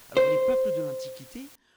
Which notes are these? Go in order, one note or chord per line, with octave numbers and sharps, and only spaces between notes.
C5